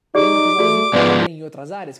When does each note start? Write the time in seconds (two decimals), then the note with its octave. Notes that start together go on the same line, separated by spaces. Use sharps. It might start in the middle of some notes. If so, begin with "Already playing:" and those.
0.15 D#4 G4 G#4 D5 D6
0.59 A3 F#4 G#4 D5
0.93 G#2 F3 G#3 B3 D5